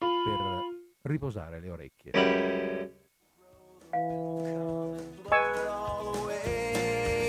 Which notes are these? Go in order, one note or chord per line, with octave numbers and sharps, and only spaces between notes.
F4 B5
C#2 F#2 G3 E4 G4 F#5
E3 F5
B4 D#5 G#5 C#6 E6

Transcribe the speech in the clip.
per riposare le orecchie.